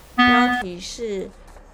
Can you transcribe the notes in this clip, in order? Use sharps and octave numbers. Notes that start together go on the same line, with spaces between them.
B3